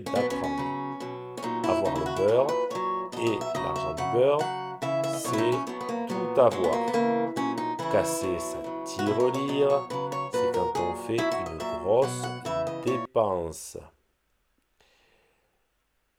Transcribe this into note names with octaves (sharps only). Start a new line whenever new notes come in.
C#4
B2 F#3 B3
C#4
C#4
C#3 F#3
B2 F#3
C#4
A#2 F#3 D#4
E4
C#3 F#3 D#4
E4
F#4
E4
A#2 F#3 G#4
B4
A#2 F#3 C#5
B2 F#3 D#5
D#5
E5
C#3 F#3 D#5
E5
C#3 F#3 F#5
C#3 F#3 F#5
C#3 E3 E5
E5
D#5
B2 F#3 C#5
E4
D#4
C#4
B2 F#3 B3
B3
A#3
A#2 F#3 B3
A#2 F#3 G#3
B3
A#3
B3
C#3 E3 A#3
A#2 F#3 C#4
D#4
C#3 E3 E4
B2 F#3
C#3 F#3
F#4
B2 F#3 E4
A#4
C#5
B2 F#3 D#5
C#5
C#3 F#3 B4
C#5
A#2 F#3 B4
A#4
A#2 F#3 G#4
B2 F#3 E4
F#4
D#5
A#2 F#3 E5
B2 F#3 F#5
F#5
C#3 E3 E5
D#5
A#2 C#5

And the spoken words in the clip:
d'apprendre. Avoir le beurre et l'argent du beurre, c'est tout avoir. Casser sa tirelire, c'est quand on fait une grosse dépense.